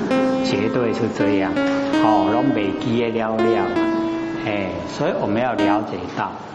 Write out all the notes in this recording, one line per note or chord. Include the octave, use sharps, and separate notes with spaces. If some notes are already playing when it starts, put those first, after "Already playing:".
C4
D4
C#4
D#4
F4
E4
D#4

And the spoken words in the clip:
绝对是这样，哦，龙北基也了了，哎，所以我们要了解到，